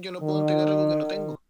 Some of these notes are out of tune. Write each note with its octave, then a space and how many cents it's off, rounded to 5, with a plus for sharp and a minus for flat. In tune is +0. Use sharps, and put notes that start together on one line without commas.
D#3 -35